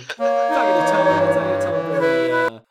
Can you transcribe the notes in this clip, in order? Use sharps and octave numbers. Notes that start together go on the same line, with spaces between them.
A#3 C#5
D#4
E3
G2
G2
E3
C#5
E4 B4
E4